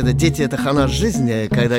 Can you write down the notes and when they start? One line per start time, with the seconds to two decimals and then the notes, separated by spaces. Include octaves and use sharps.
0.02 C#2 C#3 B3
0.21 A#3
0.40 A#3
0.58 B3
0.77 C#2 C#3 C#4
1.14 A#3
1.51 C#3 G#3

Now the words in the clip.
это дети это хана жизни, когда